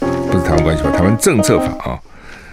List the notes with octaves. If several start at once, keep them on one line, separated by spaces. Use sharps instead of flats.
F2 C3 F3 C#4
C#4
F4
D#4
C#4
D#4
C#4
D#4
C4